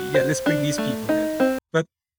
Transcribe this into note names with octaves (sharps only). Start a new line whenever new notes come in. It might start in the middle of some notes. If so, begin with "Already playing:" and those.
Already playing: F#4
C5
D4
A3
D#4
C4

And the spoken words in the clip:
Yeah, let's bring these people in. But